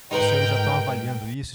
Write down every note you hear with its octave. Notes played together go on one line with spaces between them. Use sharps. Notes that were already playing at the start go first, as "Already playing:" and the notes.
G#2 D#4 A#4 B4 G5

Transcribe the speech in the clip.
Os senhores já estão avaliando isso?